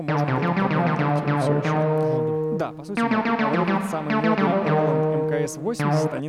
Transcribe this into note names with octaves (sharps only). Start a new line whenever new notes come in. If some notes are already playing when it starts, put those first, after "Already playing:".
D#3
D3
C3
F3
G3
D#3
F3
D#3
D3
D3
C3
D3
D#3
A#3
A3
A#3
A3
F3
G3
A3
A3
G3
F3
G3
D#3
D3
D#3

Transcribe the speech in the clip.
можно было программировать программировать его все еще. Модуль. Да, по сути модуль. А вот этот самый модуль Roland MKS 80 они